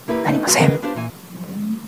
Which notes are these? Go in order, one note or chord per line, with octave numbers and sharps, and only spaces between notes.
A#3 E4 G4 B4
D#3 A3 B3 D#4
D#2 F3 G#3 C4 F#4 B4
G#4 A#4 B4 D#5 F#5 G5
B3 D4 F4 G4 C5
A#2 E3 G#5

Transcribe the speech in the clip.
なりません。